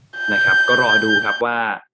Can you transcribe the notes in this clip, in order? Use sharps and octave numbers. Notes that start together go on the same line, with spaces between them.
G6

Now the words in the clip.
นะครับ ก็รอดูครับว่า